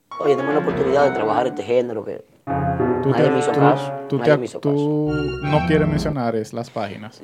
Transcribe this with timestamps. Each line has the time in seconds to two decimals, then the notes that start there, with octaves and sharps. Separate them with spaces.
0.11 C#6
0.24 F4
0.38 C#4
0.50 F3
0.69 C2
0.86 C3
1.02 F#5
1.17 D3
2.47 F2 C#3
2.80 E2 B2
3.14 D3
3.58 C#3
5.06 C2 F#4 F6
5.42 E2 E3 F3 G5 C#6 E6
5.73 A1 G#3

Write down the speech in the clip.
Oye, tenemos la oportunidad de trabajar este género que Nadie me hizo caso. Tú, nadie te- me hizo caso. tú no quieres mencionar es las páginas.